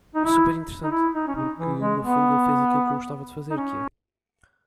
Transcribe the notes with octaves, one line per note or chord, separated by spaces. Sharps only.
D#4
E4
D#4
E4
D#4
C#4
D#4
E3
G#3
B3
D#4
C#4